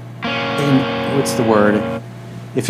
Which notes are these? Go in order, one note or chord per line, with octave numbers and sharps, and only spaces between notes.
A#3 C#4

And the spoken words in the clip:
in what's the word? If